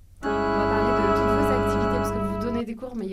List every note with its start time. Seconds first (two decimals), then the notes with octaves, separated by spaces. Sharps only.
0.23 G1 G#3 C#4 E4 F#6